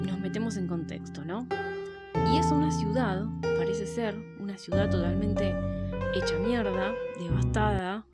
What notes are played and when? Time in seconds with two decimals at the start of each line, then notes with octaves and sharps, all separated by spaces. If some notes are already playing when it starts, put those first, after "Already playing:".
Already playing: F2 C#3 F3 G4
1.51 G4
2.15 E2 C#3 E3 A4
3.43 A#4
4.72 G1 F#2 C#3 D5
5.36 D5
5.92 B4
6.01 C5
6.22 A#4
6.44 B4
6.64 B4
6.74 C5
6.82 B4
7.29 C#2 B2 G3